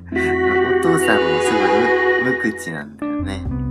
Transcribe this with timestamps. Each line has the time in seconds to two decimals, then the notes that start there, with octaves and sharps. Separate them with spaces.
0.16 F#4 B6
1.03 G#4 B4 F7
1.58 A#6